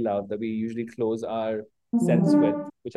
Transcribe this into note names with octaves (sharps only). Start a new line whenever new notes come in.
A#3
F3
E3
G3
D4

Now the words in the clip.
love that we usually close our sets with, which